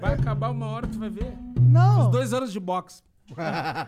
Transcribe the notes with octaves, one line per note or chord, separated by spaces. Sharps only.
C#3 D4
C#3
A3
B3
B2